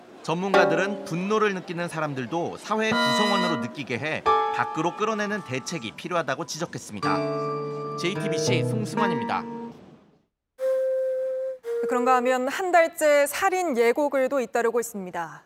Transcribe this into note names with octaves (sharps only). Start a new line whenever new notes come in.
G3 C#4 F#4
A#3 D#5 B5
A4 G#5 D6
D3 A3 C#4 D6
D#3 E4
B2
A#3 D5 A#5 B5
C5
A#4